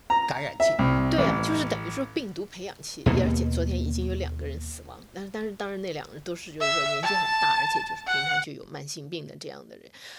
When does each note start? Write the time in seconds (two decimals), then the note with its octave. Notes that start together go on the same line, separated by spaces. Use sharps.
0.10 A#5
0.60 E5
0.79 C2
1.18 A1
3.06 D#2 B2 A#3
6.61 E5
7.03 A5
8.07 F#5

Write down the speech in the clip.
感染器。对啊，就是等于说病毒培养器，而且昨天已经有两个人死亡，但是但是当然那两个人都是就是说年纪很大，而且就是平常就有慢性病的这样的人。